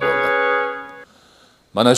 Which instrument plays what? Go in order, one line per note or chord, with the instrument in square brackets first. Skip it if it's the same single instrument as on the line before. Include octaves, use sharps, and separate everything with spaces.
[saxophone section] C#4 G#4 B4 C#5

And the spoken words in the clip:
bo'ldi. Mana